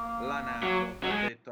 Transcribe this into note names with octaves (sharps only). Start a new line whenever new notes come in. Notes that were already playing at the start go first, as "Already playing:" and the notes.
Already playing: A#3
F#3
F#3
G#3